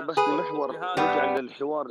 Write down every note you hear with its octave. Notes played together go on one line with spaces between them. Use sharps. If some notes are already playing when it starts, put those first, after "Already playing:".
G#4 B4
G2 G3 B3